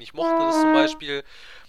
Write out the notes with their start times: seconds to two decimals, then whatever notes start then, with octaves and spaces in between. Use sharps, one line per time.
0.20 E4
0.53 D#4